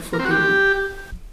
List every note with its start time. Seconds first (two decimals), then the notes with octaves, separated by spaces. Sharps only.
0.13 A#4
0.19 C4
0.25 F#4
0.31 G4